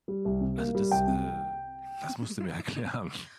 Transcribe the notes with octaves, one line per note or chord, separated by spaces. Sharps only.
G3
C2
C3
A#3
G3
C2 G5
C3